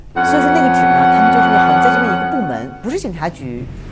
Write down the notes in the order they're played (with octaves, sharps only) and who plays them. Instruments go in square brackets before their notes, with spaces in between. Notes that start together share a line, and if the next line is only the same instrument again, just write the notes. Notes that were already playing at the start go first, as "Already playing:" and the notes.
[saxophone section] F2 C#4 F#5